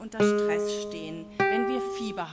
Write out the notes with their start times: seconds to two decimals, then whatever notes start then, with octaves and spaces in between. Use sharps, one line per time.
0.20 G#3
1.40 G4